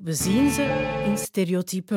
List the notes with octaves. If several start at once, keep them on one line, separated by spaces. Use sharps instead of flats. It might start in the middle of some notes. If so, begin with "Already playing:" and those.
E2 B2 D3 A3
A1 D3 D4 C5 C#5